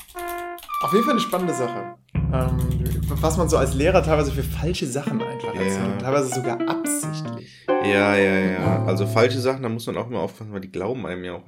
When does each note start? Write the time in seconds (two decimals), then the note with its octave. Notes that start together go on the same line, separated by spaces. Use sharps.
0.15 F4
0.69 D6
1.41 F4
2.15 G#1 C#2 F3
5.07 A3
5.20 A#4
5.44 A#4
5.61 B4
5.80 A#2
6.12 A4
6.32 F#5
6.44 F4
6.60 E4
6.84 D4
7.03 D#3
7.25 A#2
7.68 D4 F#4 C5 C#5 G5
8.20 A#5
8.61 A2 C4 G5